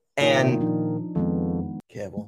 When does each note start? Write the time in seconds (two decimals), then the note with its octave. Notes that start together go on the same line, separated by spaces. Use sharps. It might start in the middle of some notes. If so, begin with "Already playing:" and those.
0.21 A#2 D#3
0.60 F3 D4 D#4
1.15 F2 D#3 G#3 B3